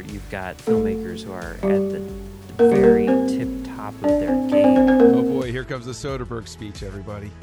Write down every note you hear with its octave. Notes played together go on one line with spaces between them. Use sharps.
A3 A4
G3 G4
A#3 A#4
G3 G4
A#3 A#4
C4 C5
D4 D5
C4 C5
D4 D5
C4 C5
C4 C5
C4 C5
A#3 A#4